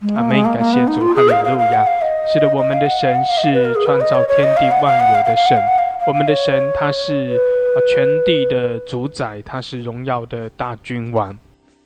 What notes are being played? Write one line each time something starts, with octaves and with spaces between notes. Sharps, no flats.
G#3
A#3
G#3
A#3
A#3
B3
D#4
F4
G#4
F5
F5
F5
F#5
F5
D#5
D#5
F5
F#5
F5
F#5
F5
D#5
F5
B4
A#4
G#4
B4
D#5
C#5
C#5
D#5
F5
F#5
F5
F#5
F5
F5
F5
F#5
F5
F#5
F5
F5
F5
C#5
B4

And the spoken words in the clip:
阿门！感谢主，哈利路亚！是的，我们的神是创造天地万有的神，我们的神他是啊全地的主宰，他是荣耀的大君王。